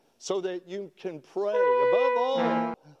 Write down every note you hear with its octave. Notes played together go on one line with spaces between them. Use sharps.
B4
E3 F3 A#3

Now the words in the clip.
so that you can pray. Above all,